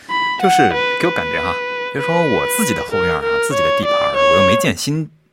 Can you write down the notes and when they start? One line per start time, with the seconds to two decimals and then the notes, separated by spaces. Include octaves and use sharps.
0.10 B5
0.42 F#5
0.74 B4
1.05 B4
1.98 B4
2.92 A#4
3.23 A#4
3.54 C#5
3.86 D5
4.17 C#5